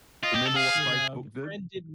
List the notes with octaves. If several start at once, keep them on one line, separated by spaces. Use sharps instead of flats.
F4 D#5
G4
A4
G#4 F5